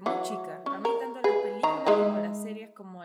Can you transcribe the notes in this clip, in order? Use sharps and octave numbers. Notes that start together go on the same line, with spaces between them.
E3 F#3
C#4
A#4
G#4 B4
D#3 A#5
G#3 D#4 E4